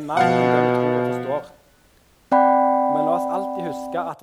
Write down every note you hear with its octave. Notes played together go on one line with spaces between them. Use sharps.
B2 F3 F5 F#5
C4 D5 F#5 G5 B5